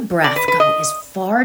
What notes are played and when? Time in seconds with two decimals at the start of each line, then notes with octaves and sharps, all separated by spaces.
0.24 D5
0.36 B4
0.48 B4
0.60 D#5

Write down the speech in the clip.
breath go as far